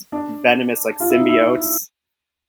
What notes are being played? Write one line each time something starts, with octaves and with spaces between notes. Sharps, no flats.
D4
F4
E4
D#4
E4